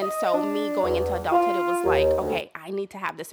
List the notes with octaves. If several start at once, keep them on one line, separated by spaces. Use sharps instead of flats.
D#5
D4
E2
F4
D#2
D2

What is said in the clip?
And so me going into adulthood, it was like, okay, I need to have this